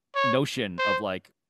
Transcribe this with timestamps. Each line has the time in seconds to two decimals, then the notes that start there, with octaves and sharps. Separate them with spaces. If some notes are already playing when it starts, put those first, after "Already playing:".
0.15 C#5
0.79 C5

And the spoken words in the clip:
notion of like,